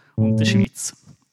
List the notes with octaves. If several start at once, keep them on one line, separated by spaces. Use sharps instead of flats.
A2
G3